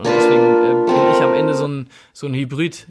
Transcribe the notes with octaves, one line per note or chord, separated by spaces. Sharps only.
A#3 D4 F4 B4
A3 C4 A#4